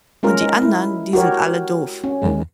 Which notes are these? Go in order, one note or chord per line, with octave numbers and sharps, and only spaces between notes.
G#3 C#4 F4 A#4
D#4
E4
F#4 G4 A#4 C#5
C#4
D#3 G#3